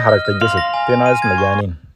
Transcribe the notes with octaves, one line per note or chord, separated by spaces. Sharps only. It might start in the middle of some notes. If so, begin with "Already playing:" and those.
Already playing: D#5
F6
F6
F5 C6
A#6
G#5
G#5
D#7
G#6
C#6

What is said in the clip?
حركة الجسد. في ناس مجانين.